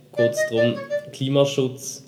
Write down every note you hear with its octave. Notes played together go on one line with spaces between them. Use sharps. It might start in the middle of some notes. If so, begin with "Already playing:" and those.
D5
D#5
D5
C#5
D5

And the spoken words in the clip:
es darum, Klimaschutz